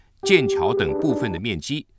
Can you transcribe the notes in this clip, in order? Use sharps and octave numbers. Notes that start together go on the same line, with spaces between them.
G4
G4
G4
G#4
B4
D4
D#4
D4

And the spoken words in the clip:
舰桥等部分的面积。